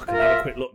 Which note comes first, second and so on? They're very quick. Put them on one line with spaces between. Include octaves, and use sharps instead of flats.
F4 A#4 E5